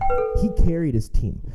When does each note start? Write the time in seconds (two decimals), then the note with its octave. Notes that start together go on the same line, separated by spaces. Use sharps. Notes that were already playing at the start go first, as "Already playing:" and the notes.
0.01 G5
0.10 B4
0.18 A4